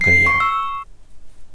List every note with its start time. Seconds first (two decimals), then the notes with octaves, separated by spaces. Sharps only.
0.01 C7
0.26 C#6
0.40 E6